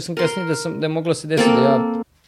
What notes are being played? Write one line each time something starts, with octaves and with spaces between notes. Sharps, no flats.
A#4 C6
A#3 C4 A4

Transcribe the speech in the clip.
sam kasnije da, sam, da je moglo se desiti da ja...